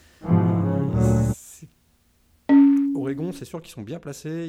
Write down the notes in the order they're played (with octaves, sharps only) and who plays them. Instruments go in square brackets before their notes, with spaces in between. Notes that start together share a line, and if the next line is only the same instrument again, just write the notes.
[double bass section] G#2 B2 E3 F3
C#3
D2 A#2 F#3
[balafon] C#4